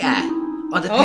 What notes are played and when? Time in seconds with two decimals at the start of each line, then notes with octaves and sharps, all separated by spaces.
0.02 C4
0.11 C#4
0.20 E4
0.29 D#4